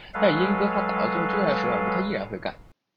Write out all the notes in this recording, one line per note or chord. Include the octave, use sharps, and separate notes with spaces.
F#3 G#3 A4 B4 F5